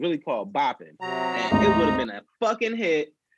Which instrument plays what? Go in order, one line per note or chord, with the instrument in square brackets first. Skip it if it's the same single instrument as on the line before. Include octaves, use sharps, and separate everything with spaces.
[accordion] C3 A#5 [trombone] F#3
[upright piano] G#1 D2 [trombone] D#4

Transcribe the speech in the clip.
really called "Bopping," and it would have been a fucking hit.